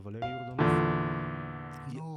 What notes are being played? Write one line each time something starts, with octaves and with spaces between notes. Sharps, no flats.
F5
E2 A#2 D3